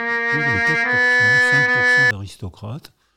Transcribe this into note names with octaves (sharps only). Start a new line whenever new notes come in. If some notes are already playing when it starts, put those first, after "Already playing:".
Already playing: A#3
B3
B3